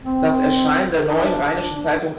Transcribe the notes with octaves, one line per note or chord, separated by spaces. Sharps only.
C4
D#4
D4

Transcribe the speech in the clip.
das Erscheinen der neuen Rheinischen Zeitung